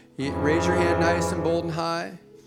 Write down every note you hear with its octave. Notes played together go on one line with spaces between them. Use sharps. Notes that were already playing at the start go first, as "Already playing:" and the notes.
F2 G#2 C#3 E3 F3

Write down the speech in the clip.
Raise your hand nice and bold and high.